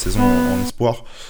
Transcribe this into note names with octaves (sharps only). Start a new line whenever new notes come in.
B3